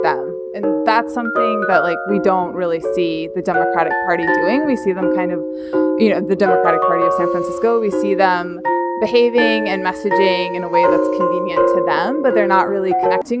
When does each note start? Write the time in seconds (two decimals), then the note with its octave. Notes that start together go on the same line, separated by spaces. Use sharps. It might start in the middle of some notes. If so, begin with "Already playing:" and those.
Already playing: F#4 A4 C5
0.63 D#4 A#4 C#5
1.25 F6
1.35 F#4 A#4 C#5 D#5 D#6
1.62 F#6
1.72 F5 F6
2.09 D#4 F#4 C5
2.82 F#4 A4 C#5
3.54 F4 A#4 C#5 F#5 F#6
3.91 A5 A6
4.23 A#6
4.27 D#4 F#4 C5 A5 A6
5.01 D#4 F#4 C5
5.73 D#4 F#4 C5
6.46 F#4 A#4 C#5 F#5 F#6
6.64 D#5 D#6
6.82 C#5 C#6
7.01 C#5 C#6
7.19 F4 C5
7.92 D#4 F#4 C5
8.65 F4 C5 A#5 A#6
9.38 D#4 A4 C#5 A5 A6
10.11 F4 A#4 C#5 A#5 A#6
10.74 A#5
10.83 D#4 F#4 A#4 C5 C#5 C6
11.20 C5 C6
11.56 F4 A#4 C5 C#5 C6
12.30 F4 C5
12.91 F#5
13.03 F#4 A#4 C#5 A5